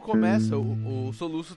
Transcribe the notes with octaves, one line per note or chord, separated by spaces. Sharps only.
A2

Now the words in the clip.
começa, o, o Soluço